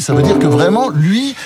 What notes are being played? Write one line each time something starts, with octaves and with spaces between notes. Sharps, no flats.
D3
C3
D3